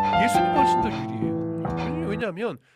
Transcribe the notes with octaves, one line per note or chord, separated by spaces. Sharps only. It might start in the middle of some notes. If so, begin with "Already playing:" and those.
Already playing: G2 A5
F5
F3 G5
A5
A2
E3
E2